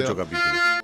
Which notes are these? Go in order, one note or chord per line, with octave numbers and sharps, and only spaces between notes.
F4
F4